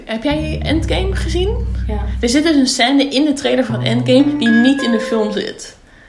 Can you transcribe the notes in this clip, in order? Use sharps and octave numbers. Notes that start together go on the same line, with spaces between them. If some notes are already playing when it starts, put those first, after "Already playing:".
D2 D#3
B1 G2
B2
D4
G#6
C5